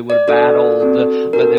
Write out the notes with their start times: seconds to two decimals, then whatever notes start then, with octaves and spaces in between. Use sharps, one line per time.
0.10 D5
0.28 D4 F#4 A4 D5
0.80 C4 F#4 A4
1.33 D4 F#4 A4 A#4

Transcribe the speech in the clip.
would have battled, but they